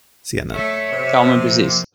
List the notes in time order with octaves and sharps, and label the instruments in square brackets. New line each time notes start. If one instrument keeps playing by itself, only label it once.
[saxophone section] A3 [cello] C#5 E5
[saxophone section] C3
[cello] F3 A#3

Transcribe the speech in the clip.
scenen. Ja, men precis.